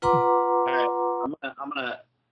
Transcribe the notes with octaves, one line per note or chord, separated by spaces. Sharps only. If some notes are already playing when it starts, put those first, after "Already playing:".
F4 B4 F#5 A#5 C6 D6